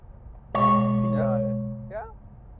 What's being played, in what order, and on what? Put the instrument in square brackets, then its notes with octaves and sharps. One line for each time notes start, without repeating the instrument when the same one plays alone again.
[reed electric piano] B2 G#3 [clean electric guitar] C#5